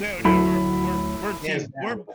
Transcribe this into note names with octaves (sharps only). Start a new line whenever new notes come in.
D2 F#3 E4 A4 B5